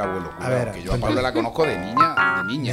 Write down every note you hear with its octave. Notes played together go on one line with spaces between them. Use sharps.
E3
E2 F4
C6 E6
C3 F#3 C#4 F6